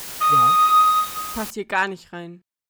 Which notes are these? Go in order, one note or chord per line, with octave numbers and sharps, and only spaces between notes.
D#6